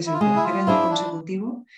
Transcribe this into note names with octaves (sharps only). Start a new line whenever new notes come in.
E4
F4
G#3 G#4
E4
F4
D4 E4 G#4 C5 F5
D4